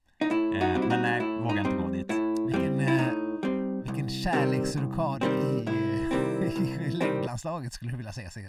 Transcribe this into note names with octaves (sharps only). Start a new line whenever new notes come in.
D#4
A2 E4
D#4 F#4
G3 C4
E4
D#4 F#4
A2 E4
D#4
G3 C4
A2 E4
G3 C4
E4
A2 D#4
G3 C4
C2
C3 D#3 G3 C4
C2
C3 D#3 G3 C4
C2 E4
C3 D#3 G3 C4
C2
C3 D#3 G3 C4